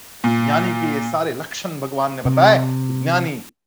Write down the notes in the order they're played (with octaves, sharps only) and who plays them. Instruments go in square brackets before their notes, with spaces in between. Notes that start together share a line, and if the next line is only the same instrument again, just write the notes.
[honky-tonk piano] A#2
[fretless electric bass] C3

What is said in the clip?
ज्ञानी के ये सारे लक्षण भगवान ने बताए कि ज्ञानी,